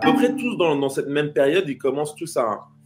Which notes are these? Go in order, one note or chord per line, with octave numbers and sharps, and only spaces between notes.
A#3 C4 D4 G5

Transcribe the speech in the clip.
peu près tous dans, dans cette même période, ils commencent tous à,